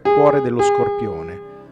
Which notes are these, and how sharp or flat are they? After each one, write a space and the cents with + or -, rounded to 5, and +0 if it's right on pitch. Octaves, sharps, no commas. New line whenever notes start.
G#4 -25
G#4 -40